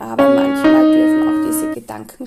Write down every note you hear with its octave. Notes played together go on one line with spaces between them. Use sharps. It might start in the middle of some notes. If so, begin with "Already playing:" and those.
C#4
D#4